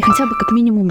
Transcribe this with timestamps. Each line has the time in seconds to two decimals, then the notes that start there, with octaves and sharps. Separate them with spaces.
0.03 D6
0.10 E6